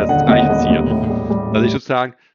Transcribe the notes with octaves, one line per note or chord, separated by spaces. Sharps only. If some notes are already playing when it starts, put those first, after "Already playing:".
Already playing: D#2 G3 D5 D#5
D3 F#5
D#2 D#5
F#5
G3 D#5
D#2
A2
G3
G3
A2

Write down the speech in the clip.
das gleiche ziehe. Mhm. Dass ich sozusagen